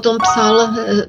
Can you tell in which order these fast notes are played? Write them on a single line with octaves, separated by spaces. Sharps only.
C#6 F#5 A#5 D#6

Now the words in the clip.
tom psal eh,